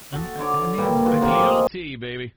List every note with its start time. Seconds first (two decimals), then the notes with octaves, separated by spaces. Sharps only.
0.12 F#4 A4
0.39 D3 C#5 D6
0.78 G2 A#2 E3 G3
1.05 F4 F#4 A4
1.21 A2 C3 A#3 G4
1.39 F3 D#5 F5 G#5